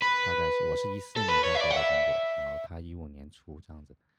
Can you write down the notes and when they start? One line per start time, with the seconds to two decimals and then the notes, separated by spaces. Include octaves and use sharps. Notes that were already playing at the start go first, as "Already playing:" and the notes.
0.02 B4
1.16 A4
1.28 B4
1.44 C#5
1.55 E5
1.61 D5
1.71 F#5
1.76 E5